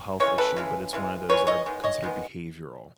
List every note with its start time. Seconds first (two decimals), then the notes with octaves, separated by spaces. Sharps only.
0.20 C#3 E3 G#3 C#5
0.38 A4 B4
0.56 C#3 E3 G#3
0.93 C#3 E3 G#3
1.29 C#3 E3 G#3 B4 C#5
1.47 C#5 D#5
1.66 D#3 G#3 B3
1.84 C#5 D#5
2.02 D#3 G#3 B3